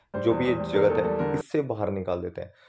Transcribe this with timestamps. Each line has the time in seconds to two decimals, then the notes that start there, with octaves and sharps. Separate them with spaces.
0.14 G3 C5
0.30 E2
0.45 E2
0.60 G3
0.74 E2 A#4
0.89 E2 A4
1.04 G3 A4
1.19 D3 A#4